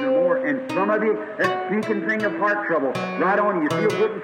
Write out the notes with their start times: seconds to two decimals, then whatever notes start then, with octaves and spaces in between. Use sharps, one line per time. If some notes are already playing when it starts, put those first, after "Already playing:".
Already playing: C4
0.69 D#4
1.44 F#4
1.83 E4
2.20 E4
2.95 F#3
3.70 E3
3.90 F#3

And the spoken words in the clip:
no more. And some of you, that sneaking thing of heart trouble, right on you, feel good and